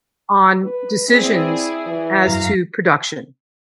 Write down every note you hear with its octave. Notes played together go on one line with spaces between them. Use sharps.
B4
C4 E4 G#4 D5
E3
F#2 F5 A#5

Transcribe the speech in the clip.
on decisions as to production.